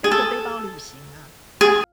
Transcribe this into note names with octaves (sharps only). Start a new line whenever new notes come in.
G#4
A4
G#4